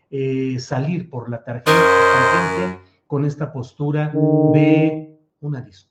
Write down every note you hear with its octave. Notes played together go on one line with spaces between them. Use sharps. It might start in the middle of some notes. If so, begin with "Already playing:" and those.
F#2 A#4 C5 D#5
D3 D#3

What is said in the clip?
eh, salir por la tangente con esta postura de una